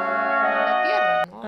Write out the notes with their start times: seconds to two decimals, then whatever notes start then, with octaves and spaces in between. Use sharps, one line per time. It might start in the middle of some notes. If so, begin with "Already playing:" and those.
Already playing: A3 C#4 F#4 C#5 F5
0.43 D#5 F#5